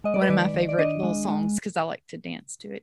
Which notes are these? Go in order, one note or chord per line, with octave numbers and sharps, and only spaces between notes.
G#3 D#5
D5
B4
D#3 D5
D#3
D5
D4 D#5
G#3
G#3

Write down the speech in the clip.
One of my favorite little songs because I like to dance to it.